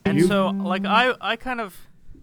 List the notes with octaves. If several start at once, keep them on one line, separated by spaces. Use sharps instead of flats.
G3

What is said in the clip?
And You've- so, like, I, I kind of,